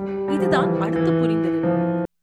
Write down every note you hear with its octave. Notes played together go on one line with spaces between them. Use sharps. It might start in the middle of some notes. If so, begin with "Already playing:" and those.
Already playing: G3
G3
F3
F3
E3
E3
F3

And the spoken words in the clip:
இதுதான் அடுத்து புரிந்தது.